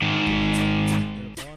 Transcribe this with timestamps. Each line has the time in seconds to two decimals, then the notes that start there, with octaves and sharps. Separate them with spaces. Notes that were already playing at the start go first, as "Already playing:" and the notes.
0.02 G#2 D#3